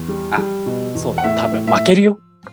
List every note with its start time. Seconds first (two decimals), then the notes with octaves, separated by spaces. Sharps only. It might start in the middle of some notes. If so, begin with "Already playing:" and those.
Already playing: E2
0.08 G3
0.37 G3
0.66 B2
0.95 E2
1.18 F#5
1.24 A2 E5
1.53 A2
1.67 E5